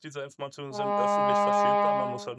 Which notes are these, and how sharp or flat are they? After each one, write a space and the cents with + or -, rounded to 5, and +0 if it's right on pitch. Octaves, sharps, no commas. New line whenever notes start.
G#3 -30